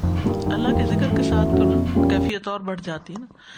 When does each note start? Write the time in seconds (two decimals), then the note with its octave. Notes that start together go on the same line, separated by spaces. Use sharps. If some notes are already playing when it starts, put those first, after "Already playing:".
0.03 F2 D#3
0.25 G2 G3 A#3
0.46 G2 D#3
0.67 G3 A#3
0.75 F2
0.89 G#2 E3
1.10 G2 A3 C#4 F#4
1.31 E2 E3
1.45 E2
1.52 F#2 A3 C#4 F#4
1.59 F2
1.73 B2
1.95 G3 A#3 C#4 F4